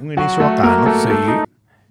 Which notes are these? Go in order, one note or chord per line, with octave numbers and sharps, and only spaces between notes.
F#3 F#4
A3 A4
A#3 A#4
A3 A4
A3 A4
D#4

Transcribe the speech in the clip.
Un inicio bacano. Sí.